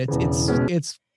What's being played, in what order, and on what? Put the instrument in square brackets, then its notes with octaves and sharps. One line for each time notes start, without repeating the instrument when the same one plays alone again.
[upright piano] E1 E2 C#3
B2 G#3 C#4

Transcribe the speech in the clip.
It's it's it's